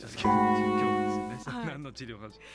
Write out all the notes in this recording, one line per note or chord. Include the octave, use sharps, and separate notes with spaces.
G#2 A3 F#4 F#5 G5 B5